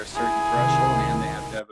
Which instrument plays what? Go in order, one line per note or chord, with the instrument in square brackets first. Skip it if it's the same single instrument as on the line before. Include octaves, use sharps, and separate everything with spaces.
[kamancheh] E4 G#4
[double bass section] C2 C3 D#3